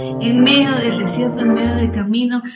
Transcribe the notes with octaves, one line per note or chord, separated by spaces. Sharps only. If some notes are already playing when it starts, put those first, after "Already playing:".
Already playing: C3
D3
F3 A3 D4 G4
A#2 D3
F3 A#3 F4
D#3
A3 D4 G4
F2